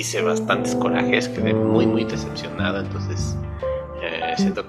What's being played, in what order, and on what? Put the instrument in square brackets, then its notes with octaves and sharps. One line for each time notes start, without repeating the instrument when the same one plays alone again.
[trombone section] A3
C2 C3 B3
A2
[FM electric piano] G2
D2
C5
F#5
G3